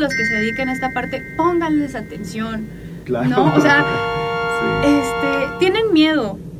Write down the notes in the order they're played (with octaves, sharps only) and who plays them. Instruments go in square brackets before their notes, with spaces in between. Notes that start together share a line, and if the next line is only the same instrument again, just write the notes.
[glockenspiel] G6 A#6 C7
[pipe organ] A#4 F5 A5 C#6 F6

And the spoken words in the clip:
los que se dediquen a esta parte, pónganles atención. Claro. ¿no? O sea, sí. Este, tienen miedo,